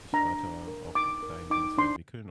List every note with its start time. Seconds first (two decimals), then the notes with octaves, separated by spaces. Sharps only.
0.13 D4 A#5
0.41 D4
0.68 A#4
0.95 D#4 D6
1.23 A#4
1.50 D#4 D6
1.78 D4 C6